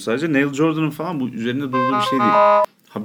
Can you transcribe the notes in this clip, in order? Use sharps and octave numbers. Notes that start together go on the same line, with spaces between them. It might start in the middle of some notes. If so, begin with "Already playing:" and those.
C5
G#3
C5
G#3
D#5 A5 B5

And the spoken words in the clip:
sadece Neil Jordan'ın falan bu üzerinde durduğu bir şey değil. Ha